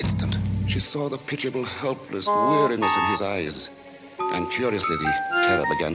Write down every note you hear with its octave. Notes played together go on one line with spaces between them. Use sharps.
B1 G2 E3 G#3
G#3
G#4 A5 A#5 C#6
F#4 A5 D#6
D#6 E6 C#7
G5 G6
F4 F6
A#5 A#6